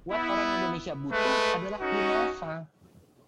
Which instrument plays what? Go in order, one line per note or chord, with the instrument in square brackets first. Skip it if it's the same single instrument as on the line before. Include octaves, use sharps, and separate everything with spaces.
[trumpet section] B3 E4
G#3 A3 B4
C#4 D#4 F#4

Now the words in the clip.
What orang Indonesia butuh adalah Innova.